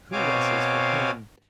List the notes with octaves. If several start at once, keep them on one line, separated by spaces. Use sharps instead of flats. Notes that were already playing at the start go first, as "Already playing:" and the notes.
B2 C4 C#5 F5 G#5 D6